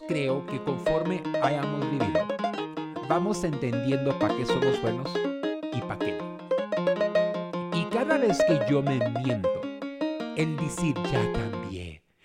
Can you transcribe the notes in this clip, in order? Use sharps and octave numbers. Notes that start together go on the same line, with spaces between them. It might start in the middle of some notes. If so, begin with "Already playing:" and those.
Already playing: D#4
C4
F3
G#3
F3
D#3 D#5
D#3
D#3
D#5
D#3 F5
G#3
D#3
D#3 F5
D#5
G#3
C#5
G#3
F5
G4
D#3 G#4
D#3 G#4
D#3 F4
G4
F3 F4
F3
A#3
C#4
C#4
F3
D#4
A#3 F4
F3 A#4
G#4
A#3
G4
F3 F4
F3
G#4
C#4
D#4 G#4
D#4
G4
F3
D#4 G#4
F3
F3
C5
G#3 C#5
D#5
F3
C#5
G#3 D#5
F3 D#5
F3
F3
G#3
G#3
C#4
C#4 F5
D#5
G#3 C#5
D#5
C#4
G#3 F5
D#5
C#4
F5
C#4
D#5
G#3 C5
C#4
C#4
D#4
A#3
A#3
F3
F3
F3
G4
F3 G#4
A#3
F3